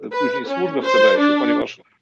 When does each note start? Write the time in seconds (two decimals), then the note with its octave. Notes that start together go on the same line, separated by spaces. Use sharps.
0.12 B4
0.48 C#4
0.83 C5
1.18 D4